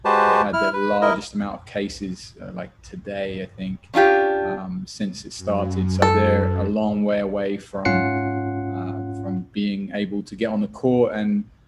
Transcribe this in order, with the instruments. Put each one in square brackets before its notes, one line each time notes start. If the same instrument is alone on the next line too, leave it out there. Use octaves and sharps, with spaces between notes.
[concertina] G#3 F#4 G4 B4 C5 A5
E4 F6
B4
E4 A#4 D#5
[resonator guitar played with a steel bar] C#4 D4 F4 G4
[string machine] F#2
[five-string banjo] A4
[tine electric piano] G#2 C#4 F4 F#5 C7 C#7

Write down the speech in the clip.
They've had their largest amount of cases, uh, like today, I think, um, since it started. So they're a long way away from uh, from being able to get on the court and